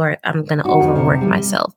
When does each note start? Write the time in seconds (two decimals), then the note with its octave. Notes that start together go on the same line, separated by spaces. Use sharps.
0.65 F#4
0.80 F2
0.95 C3
1.21 G3